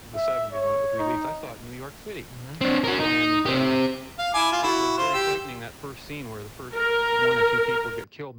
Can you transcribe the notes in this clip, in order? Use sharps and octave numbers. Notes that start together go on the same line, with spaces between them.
E5
C#5
D#4
C4 D4
F#4 A#4
D#4
C4 G4
F5
E4 G#5 D6
F4
E4 F#4
F4 C5
G4 E6
A#4